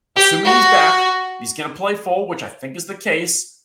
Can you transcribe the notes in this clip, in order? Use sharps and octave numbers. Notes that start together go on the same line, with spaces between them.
G4
F#4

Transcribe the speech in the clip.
assuming he's back, he's going to play full, which I think is the case.